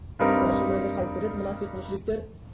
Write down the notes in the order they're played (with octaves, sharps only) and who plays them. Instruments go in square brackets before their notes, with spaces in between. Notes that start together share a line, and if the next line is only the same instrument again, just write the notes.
[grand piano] G2 G3 C4 D#4 A#4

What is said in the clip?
күнәшін мәңгі қалып кетеді мұнафиқ мүшриктер